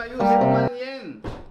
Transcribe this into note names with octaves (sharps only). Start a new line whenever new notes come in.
G3 A#3 G4
C3